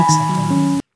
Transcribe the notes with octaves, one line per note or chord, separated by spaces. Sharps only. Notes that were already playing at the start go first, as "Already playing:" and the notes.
Already playing: G#5 B5
D#3
F#3
C#4